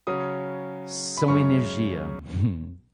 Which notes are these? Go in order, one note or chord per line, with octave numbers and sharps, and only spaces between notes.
C#3 F#3 C#4 D#6
B5
F#2 C#3 G#3 C#4 C#6